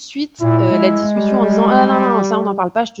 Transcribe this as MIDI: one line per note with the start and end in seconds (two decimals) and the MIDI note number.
0.41 0.66 46
0.41 1.04 64
0.71 2.24 56
1.16 2.60 55